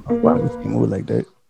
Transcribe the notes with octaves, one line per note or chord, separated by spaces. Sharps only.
A#3
B4